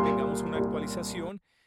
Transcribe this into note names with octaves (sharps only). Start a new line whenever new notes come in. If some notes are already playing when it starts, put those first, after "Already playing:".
Already playing: C2 A#2 G3 C6
C2 A#2 G3